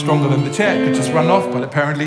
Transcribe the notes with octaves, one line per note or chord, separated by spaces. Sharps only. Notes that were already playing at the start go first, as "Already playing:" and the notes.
Already playing: D3 A4
F4
A4
A3 C4
B2
B3
B2